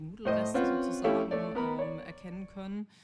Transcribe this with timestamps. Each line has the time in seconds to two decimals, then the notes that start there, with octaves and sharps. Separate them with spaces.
0.25 A2 C5 D#5
0.54 C4 C#4 F4 B4 F#5
1.04 A3 C#4 E4 G4 A4 F5
1.31 A3 C#5 D5
1.55 B3 A#4 B5
1.79 C#5 D5